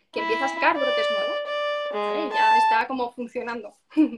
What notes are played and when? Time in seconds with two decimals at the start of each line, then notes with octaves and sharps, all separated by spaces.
0.14 E4
0.76 D5
1.46 D5
1.93 G#3
2.32 A5